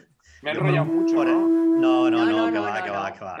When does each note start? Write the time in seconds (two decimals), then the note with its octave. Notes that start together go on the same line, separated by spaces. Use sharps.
0.59 D3
0.85 E4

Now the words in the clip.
me he enrollado mucho, ¿no? No, no, no, que va, que va, que va.